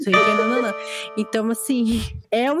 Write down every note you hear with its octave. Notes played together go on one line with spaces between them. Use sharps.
A3 D5 D#5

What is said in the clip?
sei o que, nanana. Então, assim, é um